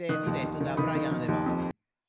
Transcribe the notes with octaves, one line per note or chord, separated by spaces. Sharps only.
D#3 D#6 F#6
D#2
D#3
D#3
D#3 B5 D#6
D#3
D#3
D#2
F2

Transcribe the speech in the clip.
è diretto da Brian Levan.